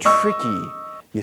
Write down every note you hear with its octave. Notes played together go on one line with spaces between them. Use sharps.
D#5 C#6 E6